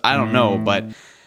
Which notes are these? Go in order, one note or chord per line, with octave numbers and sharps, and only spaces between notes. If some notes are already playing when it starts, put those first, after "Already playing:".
A2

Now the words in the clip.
I don't know, but